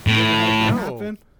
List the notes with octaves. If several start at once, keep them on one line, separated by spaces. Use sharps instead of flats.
A2